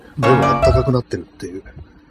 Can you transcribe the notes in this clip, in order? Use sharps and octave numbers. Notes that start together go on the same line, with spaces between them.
C#3 F3 A#3 C#5
D5
E5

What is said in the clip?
まあ要は暖かくなってるっていう